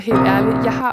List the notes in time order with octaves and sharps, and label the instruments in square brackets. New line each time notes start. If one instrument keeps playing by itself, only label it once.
[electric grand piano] A#1 C3 A#3 C4 A#5 D#6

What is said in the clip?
helt ærlig. Jeg har